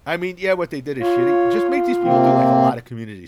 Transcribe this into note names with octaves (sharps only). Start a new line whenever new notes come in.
F4 C#5
C3 A#3 C4